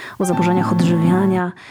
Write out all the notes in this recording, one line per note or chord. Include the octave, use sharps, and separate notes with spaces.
G5
A2 A5
A2
A2
A2